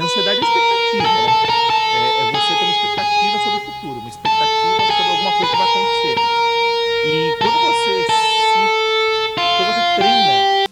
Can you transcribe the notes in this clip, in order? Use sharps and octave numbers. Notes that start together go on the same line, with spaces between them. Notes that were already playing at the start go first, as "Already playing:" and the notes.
Already playing: B4
A#4
G#4
A4
A4
A4
A#4
A4
G#4
G#4
A4
A4
G#4
B4
A#4
A#4
A4
A#4
A4
F4
G4